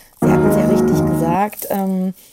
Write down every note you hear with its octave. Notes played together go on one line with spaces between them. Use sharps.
D#2 D#3 F#3 A#3
G#3
F#3
D#2 D#3